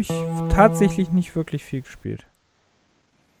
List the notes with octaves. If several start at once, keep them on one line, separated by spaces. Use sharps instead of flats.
E3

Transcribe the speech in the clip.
ich tatsächlich nicht wirklich viel gespielt.